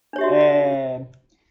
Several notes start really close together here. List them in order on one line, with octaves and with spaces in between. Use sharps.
D4 C#5 G4 E5 F#4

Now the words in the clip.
É...